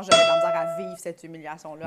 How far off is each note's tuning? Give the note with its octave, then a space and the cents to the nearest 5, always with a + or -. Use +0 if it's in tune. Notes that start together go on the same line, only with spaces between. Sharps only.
E5 +20